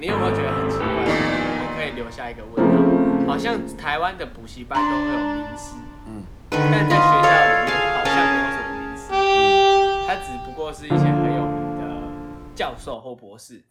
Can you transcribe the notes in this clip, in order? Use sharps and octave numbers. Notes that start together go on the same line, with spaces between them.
G#1 G#2 B2 F3 A4
F#2 C3 C4
D#2 A2 G4 A4 B4
F2 A#2 D#3 A#3 B3 D#4 D5
C#3 F3 A3 A#3 C4
D4 A#5 C6
D3 D#3 B4
F4 D#5
A4 C#5 D5 F5
G#4 F5
C#4 G#4 A#4 A5
G4
D3 F3 A#3